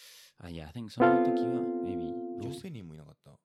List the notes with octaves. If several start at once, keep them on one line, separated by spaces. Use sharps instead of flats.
B3 C4 F4 A4 F5